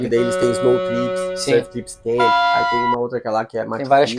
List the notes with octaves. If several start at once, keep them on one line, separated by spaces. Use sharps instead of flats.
F#3
F5 B5